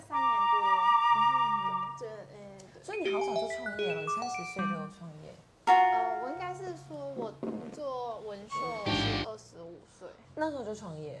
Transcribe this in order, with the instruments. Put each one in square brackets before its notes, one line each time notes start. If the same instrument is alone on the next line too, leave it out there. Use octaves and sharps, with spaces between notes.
[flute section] A#5 D6
[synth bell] D#7
G4
G#5
E5
B6
F#6
G#4
E7
D6
F#5
D7
G3
[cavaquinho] F4 F#4 A#4
[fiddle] C#6
[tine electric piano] A1 G#2 [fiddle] D4 G5 [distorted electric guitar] F4 G4